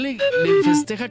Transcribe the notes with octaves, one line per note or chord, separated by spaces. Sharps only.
C#5
B4
G4
D4